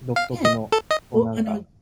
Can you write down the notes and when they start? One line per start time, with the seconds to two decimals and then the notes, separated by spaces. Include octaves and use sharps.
0.16 F5
0.45 D#5
0.72 A4
0.91 D#5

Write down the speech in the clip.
独特の。こおうなんかあの、